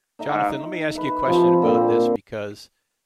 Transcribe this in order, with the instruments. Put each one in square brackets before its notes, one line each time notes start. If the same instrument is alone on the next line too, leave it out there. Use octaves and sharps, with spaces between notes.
[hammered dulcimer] D#4 E5 A#5
B4 E5
[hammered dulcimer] C3 [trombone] F3
[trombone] A#2 [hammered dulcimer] D3 A#3 C4